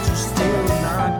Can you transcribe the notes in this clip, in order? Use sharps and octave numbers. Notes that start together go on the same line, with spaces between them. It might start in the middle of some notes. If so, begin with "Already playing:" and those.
Already playing: A#2 G3
C3 D#3 G3 D5
D5
D#5
A#2 F3 G#3 G5